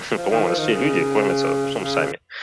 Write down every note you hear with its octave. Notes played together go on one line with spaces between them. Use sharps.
F3
D#3
F3
D#3
C#3
C#3